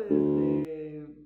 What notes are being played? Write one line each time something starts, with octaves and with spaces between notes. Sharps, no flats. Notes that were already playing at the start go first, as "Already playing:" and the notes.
D2